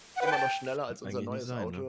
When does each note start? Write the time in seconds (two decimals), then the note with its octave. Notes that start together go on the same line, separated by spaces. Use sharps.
0.16 F#5
0.21 B4
0.27 G5
0.32 A5
0.37 G5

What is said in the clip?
immer noch schneller als unser neues sein, Auto.